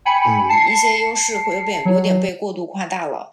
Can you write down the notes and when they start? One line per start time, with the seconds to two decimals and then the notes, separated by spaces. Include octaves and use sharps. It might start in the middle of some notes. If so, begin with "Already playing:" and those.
0.05 G5 G#5 B5 C#7
0.49 A5 C7 C#7
1.85 F#3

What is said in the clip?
嗯一些优势会有点有点被过度夸大了。